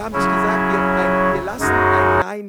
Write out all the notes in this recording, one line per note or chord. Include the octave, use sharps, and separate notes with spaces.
C#3 F#3 C#4 E4
F#2 C#3 G#3 D#4 F#4